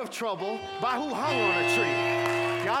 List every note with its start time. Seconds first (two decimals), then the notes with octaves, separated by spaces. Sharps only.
0.38 G4
1.23 A#2 F4 E5